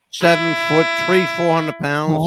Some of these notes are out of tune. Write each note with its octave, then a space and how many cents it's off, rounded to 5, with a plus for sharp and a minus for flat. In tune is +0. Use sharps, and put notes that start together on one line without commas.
E4 +20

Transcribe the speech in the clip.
seven foot, three, four hundred pounds.